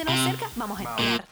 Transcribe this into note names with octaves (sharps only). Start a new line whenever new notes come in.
C3
A#2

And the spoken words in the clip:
tenemos cerca, vamos a Vamos, entrar.